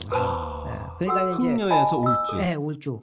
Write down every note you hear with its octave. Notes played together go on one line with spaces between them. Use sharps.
B4 C5 A5
F#4 A4 F#5 E6
E4 D#5 G#5 A5 B5
D#5 E6
A4